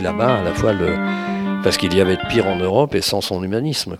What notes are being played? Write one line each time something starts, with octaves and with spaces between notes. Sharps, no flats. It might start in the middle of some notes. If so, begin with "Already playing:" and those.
Already playing: G#4
G#3
G#3 D#5
D4
D4
G3 F5
F4
G3
D4
D4
D4
F4 G5
F5
G#3
F5
F4
G5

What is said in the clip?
là-bas à la fois le... Parce qu'il y avait de pire en Europe et sans son humanisme.